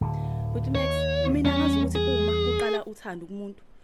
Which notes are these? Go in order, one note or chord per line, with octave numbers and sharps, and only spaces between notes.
D1 D3
D#2 C#5
E2 G3 C#4
G#4